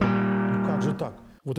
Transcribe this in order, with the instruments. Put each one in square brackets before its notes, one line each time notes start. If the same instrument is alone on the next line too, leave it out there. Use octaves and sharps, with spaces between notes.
[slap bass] A#2 G3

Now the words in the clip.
Рамбам. Ну как же так? Вот